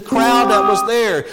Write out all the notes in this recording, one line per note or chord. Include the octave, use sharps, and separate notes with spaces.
C4 G4
D#6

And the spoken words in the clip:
crowd that was there.